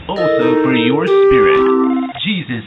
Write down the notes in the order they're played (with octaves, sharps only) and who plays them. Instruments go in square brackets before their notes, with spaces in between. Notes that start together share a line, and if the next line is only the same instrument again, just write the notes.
[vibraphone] E4 A4 A#4 [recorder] D#5
[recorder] D#4
G4
[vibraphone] C4 E4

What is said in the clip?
also for your spirit. Jesus